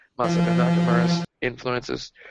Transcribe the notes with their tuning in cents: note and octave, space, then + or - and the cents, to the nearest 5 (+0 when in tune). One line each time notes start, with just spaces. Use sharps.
F3 -30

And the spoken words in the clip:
Masato Nakamura's influences.